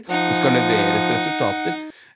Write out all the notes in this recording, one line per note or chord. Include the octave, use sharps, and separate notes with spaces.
F3 D#4 F#5